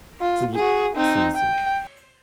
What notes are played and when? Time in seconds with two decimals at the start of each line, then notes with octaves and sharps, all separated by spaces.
0.21 F4
0.56 F#4 G#4
0.96 C4 D#4
1.35 G5